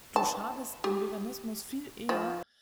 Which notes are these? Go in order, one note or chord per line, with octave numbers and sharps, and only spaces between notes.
A5
G4
F3